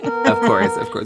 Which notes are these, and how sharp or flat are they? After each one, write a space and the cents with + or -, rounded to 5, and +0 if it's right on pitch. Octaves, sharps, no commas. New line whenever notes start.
B3 -25 A#4 -15